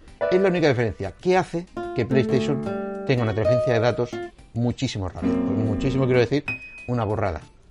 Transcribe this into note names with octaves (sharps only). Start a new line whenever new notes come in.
B4 D5 E5
F4
A3
D2
G3
F#4
D#5
F4
F#2 A#3 C4
D#7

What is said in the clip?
Es la única diferencia que hace que PlayStation tenga una transferencia de datos muchísimo rápida. Pues muchísimo quiero decir una borrada.